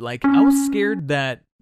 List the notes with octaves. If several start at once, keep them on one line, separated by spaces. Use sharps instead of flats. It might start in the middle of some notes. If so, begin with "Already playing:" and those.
C#4